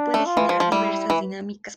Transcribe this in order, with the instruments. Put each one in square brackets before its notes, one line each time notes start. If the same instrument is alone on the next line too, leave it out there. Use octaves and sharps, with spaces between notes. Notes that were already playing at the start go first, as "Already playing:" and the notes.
Already playing: [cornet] D4
[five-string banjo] A3
[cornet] F4
[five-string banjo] E3
F3
F3
[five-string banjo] G3 [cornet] E4
[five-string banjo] E3